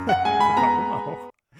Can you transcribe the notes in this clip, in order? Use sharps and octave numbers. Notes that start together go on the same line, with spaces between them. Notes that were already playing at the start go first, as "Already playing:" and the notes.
Already playing: F#2
F#5
G#3 G#5
B5
B3 A#5